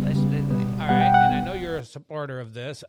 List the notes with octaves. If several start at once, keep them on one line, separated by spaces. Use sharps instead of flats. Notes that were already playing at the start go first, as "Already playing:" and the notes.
Already playing: C#3 G3 B3
C#3 G3 B3
B2 G3 B3
B2 G3 B3 F#5
G5
F#5